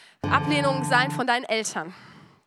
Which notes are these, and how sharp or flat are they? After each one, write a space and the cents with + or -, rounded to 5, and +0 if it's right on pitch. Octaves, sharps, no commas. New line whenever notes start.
D3 +0 F3 -40